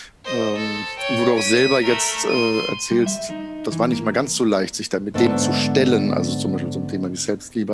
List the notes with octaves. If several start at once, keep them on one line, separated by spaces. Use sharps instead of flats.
C5 D#5
A4
C#5 G5
B6 D#7
A3 A#4
C6 D#7
G3
E5
D#4
E3
A#3
G#2 D3 A3 B3 D4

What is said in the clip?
ähm, und wo du auch selber jetzt äh, erzählst, das war nicht mal ganz so leicht, sich da mit dem zu stellen, also zum Beispiel zum Thema wie Selbstliebe.